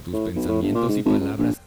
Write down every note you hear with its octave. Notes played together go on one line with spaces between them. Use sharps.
A2
B1
A2
G1
A#2
G#2
G#1
C#2
A#1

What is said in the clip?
tus pensamientos y palabras